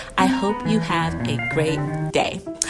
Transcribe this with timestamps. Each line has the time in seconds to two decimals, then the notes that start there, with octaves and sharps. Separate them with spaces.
0.20 C4
0.33 A#5
0.49 B3
0.65 E3
0.90 E3
1.01 E2
1.20 A#2
1.39 F5
1.52 C#3
1.67 D3
1.87 D#3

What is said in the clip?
I hope you have a great day.